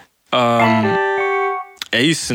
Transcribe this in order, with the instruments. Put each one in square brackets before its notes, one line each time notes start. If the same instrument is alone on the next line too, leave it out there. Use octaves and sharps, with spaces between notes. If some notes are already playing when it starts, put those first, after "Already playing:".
[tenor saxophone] E4 [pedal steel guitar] F5 A5 B5
[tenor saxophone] G4 [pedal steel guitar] D5 A5
[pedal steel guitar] F#5 C#6